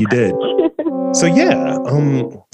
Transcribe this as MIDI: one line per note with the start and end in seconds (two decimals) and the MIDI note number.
0.22 0.65 61
0.22 0.65 67
0.22 0.65 69
0.22 0.65 71
0.89 1.85 54
0.89 1.85 60
0.89 1.85 73
1.94 2.25 57
1.94 2.25 58
1.94 2.25 60
1.94 2.25 61
1.94 2.25 64
1.94 2.25 70